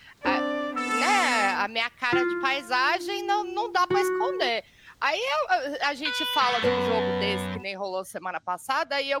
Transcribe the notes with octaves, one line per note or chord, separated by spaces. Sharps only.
C4 D4 D5
B3 A4 E6
F4
F#4
B4
A3 B3
F#2 B3 B4 A5